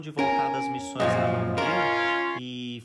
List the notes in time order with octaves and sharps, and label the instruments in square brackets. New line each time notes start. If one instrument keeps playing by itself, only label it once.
[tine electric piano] C#4 G#5 [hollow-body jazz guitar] A#4
[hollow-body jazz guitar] F#2 A#2 F3 [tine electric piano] D#5
[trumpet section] C#4 F4 [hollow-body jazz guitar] A#4